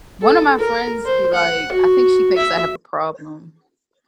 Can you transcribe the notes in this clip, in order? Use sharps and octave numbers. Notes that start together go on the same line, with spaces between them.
A4
A#4
C5
F#5
F#4
E5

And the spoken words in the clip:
One of my friends be like, I think she thinks I have a problem.